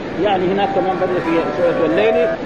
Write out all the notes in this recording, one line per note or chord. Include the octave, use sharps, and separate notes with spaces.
G2
A2
G2
G2 G5
B2
B2
C3
E3
D3 B5
D5
B2 C5
C5
C3 E5
F#5
A2 E5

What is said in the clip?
يعني هناك كمان برضه في سورة والليل